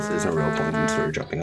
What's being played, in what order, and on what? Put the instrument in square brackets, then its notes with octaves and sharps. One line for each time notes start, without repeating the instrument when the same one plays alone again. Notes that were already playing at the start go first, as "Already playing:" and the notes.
Already playing: [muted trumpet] G#3
A3
A3